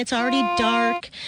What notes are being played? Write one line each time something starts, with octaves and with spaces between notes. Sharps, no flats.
F4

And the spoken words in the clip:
it's already dark.